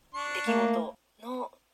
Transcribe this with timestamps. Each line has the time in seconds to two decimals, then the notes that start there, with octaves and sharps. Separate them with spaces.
0.14 D4 C#6
0.47 A3 A#3